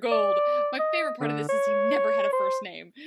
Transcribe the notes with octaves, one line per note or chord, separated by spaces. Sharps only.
D5
D#5
D3
C#5
C5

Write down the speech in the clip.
Gold. My favorite part of this is he never had a first name.